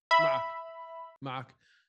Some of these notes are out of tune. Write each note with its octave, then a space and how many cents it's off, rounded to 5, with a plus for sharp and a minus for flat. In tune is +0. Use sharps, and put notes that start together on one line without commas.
E5 +0 B5 +0